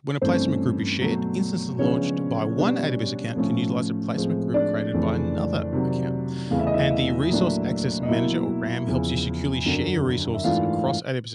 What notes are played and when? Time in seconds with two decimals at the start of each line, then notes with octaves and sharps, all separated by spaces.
0.22 G2 E3 A3 C4 C#4 C5
1.00 B2 F#3 A3
1.78 C#3 F3 G#3 B3 C#4 D4 C#5
2.58 B2 G3 B3 D4
3.36 A2 F3 A3 C#4
4.15 A2 F3 G#3 C4
4.54 D4 D5
4.94 F2 C#3 E3 A3
5.73 C3 D#3 F#3
6.50 E2 C#3 E3 A3 F5
6.59 E5
6.67 D#5
6.73 E4 E5
7.30 A#2 F#3 A3 D4
8.03 D#5
8.08 B2 F#3 A#3 E4 E5
8.87 E2 C#3 F3
9.65 F#2 D3 F#3
10.35 E5
10.44 G#2 E3 A3 D4 F4 F5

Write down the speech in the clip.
When a placement group is shared, instances launched by one AWS account can utilize a placement group created by another account. And the Resource Access Manager, or RAM, helps you securely share your resources across AWS